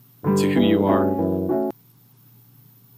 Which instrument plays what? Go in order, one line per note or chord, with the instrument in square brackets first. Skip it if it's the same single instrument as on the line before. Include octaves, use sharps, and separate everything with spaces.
[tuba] G2 [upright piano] D3 G3
[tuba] G2 [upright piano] E3
[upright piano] A3 C#4 F#4
[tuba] F#2 [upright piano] E3
[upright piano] A3 C#4 F#4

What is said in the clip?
to who you are.